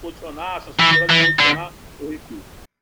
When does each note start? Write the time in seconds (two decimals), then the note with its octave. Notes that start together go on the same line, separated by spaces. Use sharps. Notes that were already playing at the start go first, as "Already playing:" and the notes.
0.80 E3
1.10 E3
1.39 D3